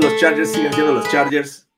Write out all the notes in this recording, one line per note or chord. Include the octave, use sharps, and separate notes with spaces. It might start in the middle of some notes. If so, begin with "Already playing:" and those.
A3
G#3
G#3
B4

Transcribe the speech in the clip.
los Chargers siguen siendo los Chargers,